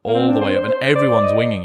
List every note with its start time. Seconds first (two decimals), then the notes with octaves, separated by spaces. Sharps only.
0.08 A#3
0.15 C4
0.28 D4
0.41 C5
0.56 C5
0.69 C5
0.96 D5
1.23 D#5